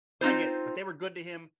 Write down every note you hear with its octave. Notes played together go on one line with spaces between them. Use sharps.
C4 D#4 F4 C5